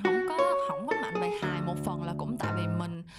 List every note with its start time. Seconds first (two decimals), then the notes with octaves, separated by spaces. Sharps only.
0.05 F#4
0.39 C#5
0.91 A4
1.15 G#4
1.42 D2
2.43 G#2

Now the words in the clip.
không có không có mạnh về hài một phần là cũng tại vì mình